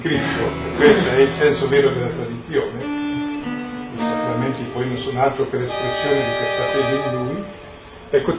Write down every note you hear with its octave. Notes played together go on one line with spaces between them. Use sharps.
D#2 E3 F#3 C#4 E4
D4
D3 B3
A#3 D#4
G4
G4 D5 D#5 G#5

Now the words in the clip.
Cristo, e questo è il senso vero della tradizione, i sacramenti poi non sono altro che l'espressione di questa fede in Lui, ecco